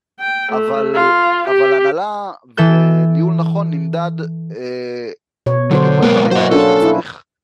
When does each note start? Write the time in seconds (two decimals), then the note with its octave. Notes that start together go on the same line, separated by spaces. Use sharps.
0.20 G5
0.52 A3
0.94 F4
1.48 G4
2.57 E3 A4 E6 G6
5.46 B2 C#5
5.71 D3 F#3 C5
6.02 G#3 A#3 B3 A#4
6.31 F#3 F#4 C5 D#5
6.51 C#4 D4 F4 A4
6.83 E4